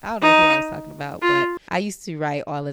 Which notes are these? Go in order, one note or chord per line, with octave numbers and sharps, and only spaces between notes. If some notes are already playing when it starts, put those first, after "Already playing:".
D#4
F4